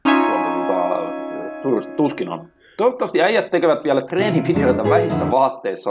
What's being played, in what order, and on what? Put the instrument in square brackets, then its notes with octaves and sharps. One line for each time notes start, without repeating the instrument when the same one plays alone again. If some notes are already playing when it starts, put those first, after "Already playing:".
[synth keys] C#4 D#4 F4 C#5 E5 G#5
[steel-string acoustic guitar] C3 E4 F4
F2 C#3 G#3 D4 D#4
A2 G#4 B4 G#5
F2 D3 D#3 D#4 E4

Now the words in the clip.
tuolta tuota, Turusta tuskin on. Toivottavasti äijät tekevät vielä treenivideoita vähissä vaatteissa.